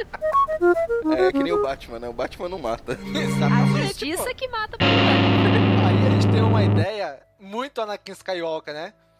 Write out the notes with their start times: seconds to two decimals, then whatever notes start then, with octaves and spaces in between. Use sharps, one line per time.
0.22 D#5
0.33 C#6
0.48 D#5
0.61 F4
0.75 E5
0.89 A#4
1.04 D#4
1.18 F#4
1.33 C#4
1.49 G#4
2.92 C#3 G3 A#4 C#6 C7
4.81 G#2 F#3 C#4 F4